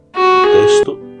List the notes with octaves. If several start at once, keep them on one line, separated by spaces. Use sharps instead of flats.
F#4
G#4